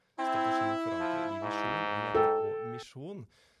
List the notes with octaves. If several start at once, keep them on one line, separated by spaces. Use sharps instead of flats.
C4 E4
F3
G#2
A4 G5